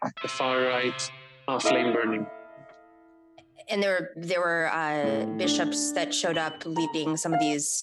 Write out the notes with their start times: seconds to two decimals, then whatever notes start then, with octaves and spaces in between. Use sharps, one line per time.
0.17 C5 E5
1.64 E4 A4 D#5 F5
5.03 A2
5.43 D4
6.34 F#7
6.76 A#5
7.32 F5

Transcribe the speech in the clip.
a far right uh, flame burning. And there were there were uh, bishops that showed up leading some of these